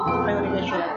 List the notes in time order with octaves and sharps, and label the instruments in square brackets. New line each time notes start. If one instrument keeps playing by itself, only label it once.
[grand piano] B1 F2 B3 F4 G#4 D7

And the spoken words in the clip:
朋友那边学来的？